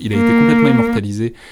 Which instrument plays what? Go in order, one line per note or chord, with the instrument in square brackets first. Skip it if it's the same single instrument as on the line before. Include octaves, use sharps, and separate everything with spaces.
[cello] A#3